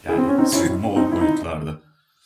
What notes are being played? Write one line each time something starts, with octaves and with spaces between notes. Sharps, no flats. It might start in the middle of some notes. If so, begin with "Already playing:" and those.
E4 G#4
C4
C#4
C4 D#4
C#4 E4
C4 D#4
E4
D#4